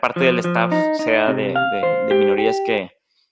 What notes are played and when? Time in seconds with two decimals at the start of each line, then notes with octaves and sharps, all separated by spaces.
0.16 F3
0.44 F3
0.72 D#4
0.99 D#4
1.27 C3
1.56 F5
1.83 C5
2.11 G4
2.38 G4